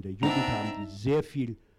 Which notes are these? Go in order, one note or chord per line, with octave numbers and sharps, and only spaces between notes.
B2 C4 D4 D#4 E5 A#5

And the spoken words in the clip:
der Jugend haben, die sehr viel